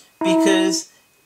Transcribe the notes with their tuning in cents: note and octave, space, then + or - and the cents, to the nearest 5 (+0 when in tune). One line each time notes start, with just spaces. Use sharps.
E4 -30 A#5 +0